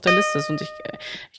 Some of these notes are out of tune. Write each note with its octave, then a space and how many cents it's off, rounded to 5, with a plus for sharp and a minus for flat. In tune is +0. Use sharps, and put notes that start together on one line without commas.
D#5 -25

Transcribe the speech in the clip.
der Liste ist. Und ich, ich